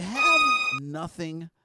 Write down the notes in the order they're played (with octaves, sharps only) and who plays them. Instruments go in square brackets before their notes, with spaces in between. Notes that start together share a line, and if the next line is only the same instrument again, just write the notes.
[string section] D#6